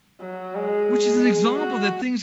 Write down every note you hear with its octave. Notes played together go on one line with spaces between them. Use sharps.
F#3
G#3
G#3
F#4